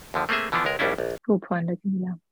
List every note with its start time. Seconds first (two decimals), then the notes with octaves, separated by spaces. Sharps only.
0.14 D#2 D3 F3
0.29 A3 A#3 C4 G#4 E5
0.52 D3 E3 F3 B3 D4
0.65 C#2 G#3 A#4
0.79 A#1 D#2 G3 C#4 D4 E4
0.98 A#1